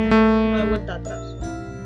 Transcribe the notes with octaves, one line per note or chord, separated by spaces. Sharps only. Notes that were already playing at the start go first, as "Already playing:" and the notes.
Already playing: A3
A3